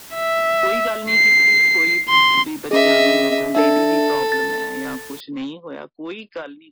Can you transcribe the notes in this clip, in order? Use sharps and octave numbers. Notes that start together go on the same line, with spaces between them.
E5
C7
C6
C#4 G#4 D#5 E5
D4 A4 E5
A6